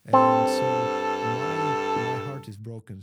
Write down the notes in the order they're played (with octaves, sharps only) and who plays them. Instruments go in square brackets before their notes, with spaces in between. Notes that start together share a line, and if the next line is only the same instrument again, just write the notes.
[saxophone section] G2 A4 [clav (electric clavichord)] C4